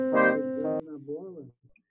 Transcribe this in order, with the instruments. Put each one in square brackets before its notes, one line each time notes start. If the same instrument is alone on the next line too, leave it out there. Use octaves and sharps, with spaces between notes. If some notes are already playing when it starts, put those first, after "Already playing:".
Already playing: [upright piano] C4
[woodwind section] D#3 G3 A#3 G4 C5
D#3